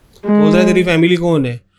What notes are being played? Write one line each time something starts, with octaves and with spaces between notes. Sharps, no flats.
G#3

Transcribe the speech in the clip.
तो बोल रहा है, तेरी फैमिली कौन है?